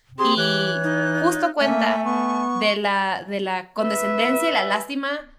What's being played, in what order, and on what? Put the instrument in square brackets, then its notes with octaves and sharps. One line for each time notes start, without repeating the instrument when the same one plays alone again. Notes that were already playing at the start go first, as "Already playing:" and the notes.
[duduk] C4 [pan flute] G4 [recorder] G#4 [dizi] C6
[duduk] E3 [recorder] G4 [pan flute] C#5 [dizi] F#6
[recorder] D#4
[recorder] A3 [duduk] A#3 [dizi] E5 [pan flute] G#5
[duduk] B3 [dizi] C#6
[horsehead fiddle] B4 E5